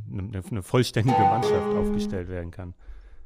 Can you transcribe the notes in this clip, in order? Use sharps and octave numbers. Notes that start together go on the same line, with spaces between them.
D3 F3 B3 G5
G#3 G#4